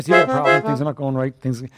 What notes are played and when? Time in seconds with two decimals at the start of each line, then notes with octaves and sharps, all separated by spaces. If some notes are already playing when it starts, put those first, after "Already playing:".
0.10 F4 G#4 C5 E5
0.27 C4
0.45 F4 G#4 C5 E5
0.63 A3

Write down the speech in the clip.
see you got a problem, things are not going right, things